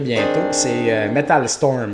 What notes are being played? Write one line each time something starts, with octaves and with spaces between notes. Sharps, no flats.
D#3 C4 D4 G#4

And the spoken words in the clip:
bientôt. C'est euh, Metal Storm.